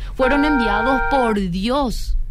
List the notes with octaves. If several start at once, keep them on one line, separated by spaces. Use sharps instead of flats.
A#4 G5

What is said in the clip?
fueron enviados por Dios.